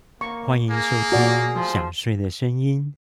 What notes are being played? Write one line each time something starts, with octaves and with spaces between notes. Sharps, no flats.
A#3 C#6
A#3 G#4
F#4 D5
F3